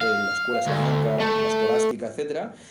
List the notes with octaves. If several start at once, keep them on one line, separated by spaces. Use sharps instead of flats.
F5
D2
A3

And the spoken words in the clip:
de la escuela Salamanca, la escolástica, etcétera,